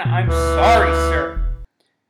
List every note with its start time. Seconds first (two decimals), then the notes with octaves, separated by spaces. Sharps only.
0.05 A#2
0.28 D2 E3
1.36 E1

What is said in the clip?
I'm sorry, sir.